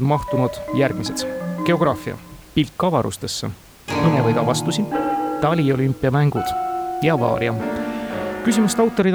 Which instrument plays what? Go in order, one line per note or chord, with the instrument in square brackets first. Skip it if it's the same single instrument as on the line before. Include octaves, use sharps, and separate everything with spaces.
[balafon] B5
D5
D#5
D#4
F#3
C4
C5
F3
D#4
[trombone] A#2 [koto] D3 D#3 G#4
[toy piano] D4 D#4 F4 A4 B4 C#5
[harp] F4 F#5 E6
[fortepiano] C#4
A3 A#3 D4
G#2 F#3
A#3 B3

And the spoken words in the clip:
mahtunud järgmised. geograafia, pilk avarustesse, põnevaid avastusi, taliolümpiamängud ja avaaria küsimuste autorid